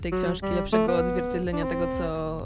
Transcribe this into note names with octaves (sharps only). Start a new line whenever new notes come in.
F#3
G3
A3
B3
D4
C4